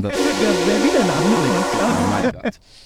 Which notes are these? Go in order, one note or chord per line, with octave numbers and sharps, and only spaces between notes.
C#4 D4 F4 F#4 A#4 B4
E3 F3 A#3 B3 C#4